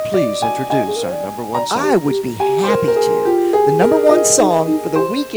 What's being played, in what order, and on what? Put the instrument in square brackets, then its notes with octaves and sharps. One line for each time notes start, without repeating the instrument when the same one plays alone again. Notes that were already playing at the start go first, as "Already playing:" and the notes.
Already playing: [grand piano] D#5
D5
G#5
[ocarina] D#5 [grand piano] G#5
[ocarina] G#4
A#4
C5
D5
[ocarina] D5 [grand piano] A#5
[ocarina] G4
G#4
G4
[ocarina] G4 [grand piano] G#5
[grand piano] C5
A#4
A#4
G#4
[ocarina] F4 [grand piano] G4
[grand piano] G#4
A#4
[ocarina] F4 [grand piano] D#5
[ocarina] D#4
D#4
[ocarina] G4 [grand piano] C5